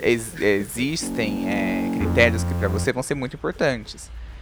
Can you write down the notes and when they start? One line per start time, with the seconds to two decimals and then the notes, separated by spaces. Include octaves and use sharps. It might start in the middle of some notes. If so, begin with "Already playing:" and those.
1.01 F#1
2.01 F2